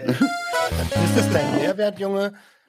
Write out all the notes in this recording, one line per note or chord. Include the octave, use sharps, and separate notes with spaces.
F5
B4 E5 F#5
E2
G#2 C#4
D4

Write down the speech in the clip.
Alter, das ist dein Mehrwert, Junge.